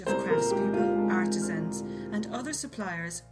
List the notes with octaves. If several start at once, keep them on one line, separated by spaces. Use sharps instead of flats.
C2 C5
A#2 A#4
G#3 G4
C2 F4
G#3